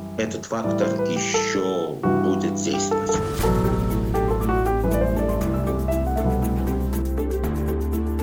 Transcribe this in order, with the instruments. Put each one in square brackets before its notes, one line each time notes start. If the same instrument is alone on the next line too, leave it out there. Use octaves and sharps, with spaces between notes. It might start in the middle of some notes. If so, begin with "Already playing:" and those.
Already playing: [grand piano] F#2 E3 G3
A2 E3 G3 D5
C5
B4
G4
A4
G2 E3 G3 F#4
G4
A4
A4
B2 F#3 A4
G4
A4
F#4
G4
F#2 E3 G3 B4
D5
C5
D5
E5
F#5
E5
B2 G3 F#5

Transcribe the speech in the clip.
этот фактор еще будет действовать.